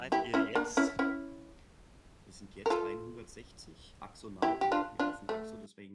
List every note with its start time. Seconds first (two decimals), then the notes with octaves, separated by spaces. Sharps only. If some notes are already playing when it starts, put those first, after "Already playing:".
0.12 E4 G4
0.34 C#4 E4
0.55 A#3 D4
0.77 C#4 E4
0.99 C#4 E4
2.66 A#4
2.70 F4 A4
4.42 E4 G4
4.61 G4
4.72 D4 F4
4.99 D4 F4
5.29 A3